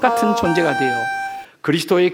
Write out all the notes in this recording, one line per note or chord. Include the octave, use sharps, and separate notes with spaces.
A#3
G5